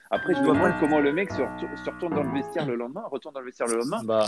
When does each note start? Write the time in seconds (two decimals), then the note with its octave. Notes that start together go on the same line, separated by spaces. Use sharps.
0.15 G6
0.33 C#4
0.54 B1
1.01 B4
1.30 B1
2.12 A1
2.32 G#4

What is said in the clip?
Après, je me demande pas comment le mec se, retour- se retourne dans le vestiaire le lendemain, retourne dans le vestiaire le lendemain Bah.